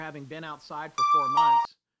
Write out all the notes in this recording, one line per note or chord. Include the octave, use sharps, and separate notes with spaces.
D6
A#5